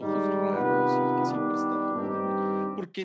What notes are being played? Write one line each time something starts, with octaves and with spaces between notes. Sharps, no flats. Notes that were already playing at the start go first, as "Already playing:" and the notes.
Already playing: G#2 D#3 G3
C3 D#3 B3 F4 B4
D#3 G3 B3 D4
G2 D#3 G3 C4 G4